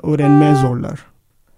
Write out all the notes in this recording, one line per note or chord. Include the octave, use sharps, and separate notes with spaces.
G4